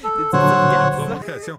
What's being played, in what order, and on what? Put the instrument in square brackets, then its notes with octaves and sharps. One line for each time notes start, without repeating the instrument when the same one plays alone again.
[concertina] A4
[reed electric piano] A#2 D3 F#3 [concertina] C5 C#5 F#5